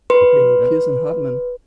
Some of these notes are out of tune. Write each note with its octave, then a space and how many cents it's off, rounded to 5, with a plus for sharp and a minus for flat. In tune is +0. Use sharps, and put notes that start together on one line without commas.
B4 +0 C6 -5